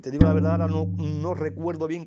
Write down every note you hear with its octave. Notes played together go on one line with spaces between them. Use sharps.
G2 F3 C#4 D4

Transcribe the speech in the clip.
te digo la verdad, ahora no, no recuerdo bien